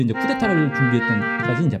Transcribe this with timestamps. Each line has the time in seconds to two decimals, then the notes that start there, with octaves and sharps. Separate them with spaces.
0.15 C4 A#4
0.42 G4
0.58 A#3
0.72 G4
1.00 A#4
1.21 G4
1.38 G4
1.43 F4